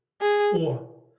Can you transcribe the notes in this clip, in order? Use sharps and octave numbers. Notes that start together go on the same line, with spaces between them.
G#4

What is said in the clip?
О,